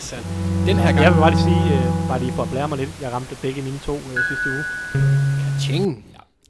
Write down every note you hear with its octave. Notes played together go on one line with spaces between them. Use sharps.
F#2 E3
F#6 G#6
C#3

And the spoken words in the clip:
sandt. Den Nå, her Jeg gang... vil bare lige sige, uh, bare lige for at blære mig lidt, jeg ramte begge mine to uh, sidste uge. Mm. Kaching!